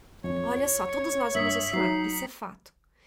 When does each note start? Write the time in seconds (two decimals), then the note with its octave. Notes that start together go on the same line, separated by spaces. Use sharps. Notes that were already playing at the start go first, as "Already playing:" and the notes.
0.24 F2 C#5
0.89 C#7
1.35 G2 E5 D#6 B6 F#7
1.73 F#3 D#4 C7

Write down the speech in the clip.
olha só, todos nós vamos oscilar, isso é fato.